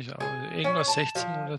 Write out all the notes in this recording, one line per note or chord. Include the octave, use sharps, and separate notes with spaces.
G#4
C#4
A5
F3